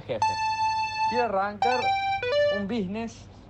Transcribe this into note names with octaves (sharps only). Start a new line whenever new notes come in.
A5
G5
A5
G5
B4
D5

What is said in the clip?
jefe. Quiero arrancar un business,